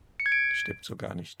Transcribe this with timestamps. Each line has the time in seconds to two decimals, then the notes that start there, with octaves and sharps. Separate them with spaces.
0.20 C#7
0.26 G#6
0.32 D7